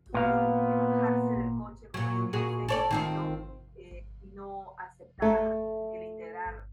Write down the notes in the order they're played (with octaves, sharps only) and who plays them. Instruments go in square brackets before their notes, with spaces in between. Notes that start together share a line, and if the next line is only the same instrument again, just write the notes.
[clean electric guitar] A#2 F5 [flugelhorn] B3
[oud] A#2 F#3
A#2 F#4 G#4
A4 C#5 D5
D#3 C4 F4
[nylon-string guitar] A3